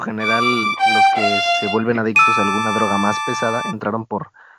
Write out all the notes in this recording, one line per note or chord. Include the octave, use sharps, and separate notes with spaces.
D6
G5
F5
A5 D6 E6 D#7